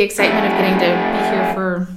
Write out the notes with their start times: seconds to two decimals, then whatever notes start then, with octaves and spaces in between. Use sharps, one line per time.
0.20 F2 A3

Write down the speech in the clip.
excitement of getting to be here for